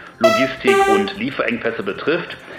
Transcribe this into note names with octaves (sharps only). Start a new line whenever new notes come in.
E5
G4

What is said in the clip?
Logistik und Lieferengpässe betrifft.